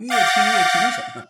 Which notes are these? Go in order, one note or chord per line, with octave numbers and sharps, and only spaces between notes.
F5 F#5 D6 G6 A6 A#6